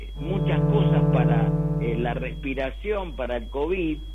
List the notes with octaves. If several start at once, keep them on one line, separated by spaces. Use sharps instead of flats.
D3 E3